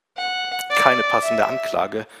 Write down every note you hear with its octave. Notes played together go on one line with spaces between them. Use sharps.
F#5
D5
E5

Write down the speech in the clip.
Keine passende Anklage